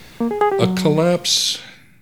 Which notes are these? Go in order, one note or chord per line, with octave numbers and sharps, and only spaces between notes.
A#3
G#4
G#4
G4
F#3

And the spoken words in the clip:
A collapse